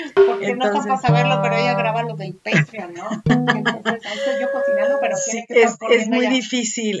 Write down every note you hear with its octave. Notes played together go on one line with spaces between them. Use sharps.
G4
D#3 G3
D#3 B3
C#5